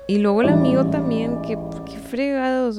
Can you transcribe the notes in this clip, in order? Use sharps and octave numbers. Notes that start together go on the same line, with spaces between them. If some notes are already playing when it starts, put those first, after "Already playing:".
Already playing: C#5
A1 G#2 E3 G3 D5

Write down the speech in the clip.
Y luego el amigo también. Qué, qué fregados.